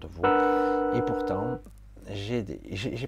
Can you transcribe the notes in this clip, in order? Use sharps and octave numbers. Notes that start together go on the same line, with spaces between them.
D4 A#4 B4 F#5 E6 F#6